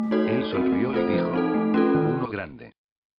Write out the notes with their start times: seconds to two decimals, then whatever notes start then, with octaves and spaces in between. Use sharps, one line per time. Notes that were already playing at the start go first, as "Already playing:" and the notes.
Already playing: A3
0.11 D#4 F#4 A4 C#5
0.32 A3
0.52 C4 F#4 A#4
0.72 A3
0.93 C4 F4 A4 C5
1.13 F3
1.33 C4 D#4 A4
1.54 A3
1.74 C#4 F4 A4
1.95 D#3